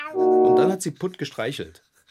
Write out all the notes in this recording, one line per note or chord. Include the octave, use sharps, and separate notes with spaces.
A#2 A#3 D#4 F#4